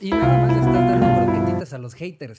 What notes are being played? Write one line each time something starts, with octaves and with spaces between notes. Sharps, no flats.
E4
C2 F4
E4
B2 E4
F4
G2 F4
E4
F3